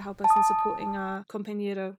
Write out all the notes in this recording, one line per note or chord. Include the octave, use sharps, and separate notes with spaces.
A5
D#6
A5